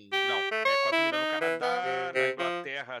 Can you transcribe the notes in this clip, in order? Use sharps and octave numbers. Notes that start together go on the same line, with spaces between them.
G4
A3
C#5
E4
D#4
E3
B3
C3
C3
F3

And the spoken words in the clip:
Não, é quase um milhão no Canadá, na Inglaterra,